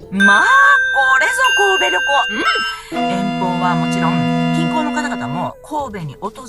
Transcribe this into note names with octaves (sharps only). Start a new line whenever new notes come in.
G6
F7
E6
E3 B3 F5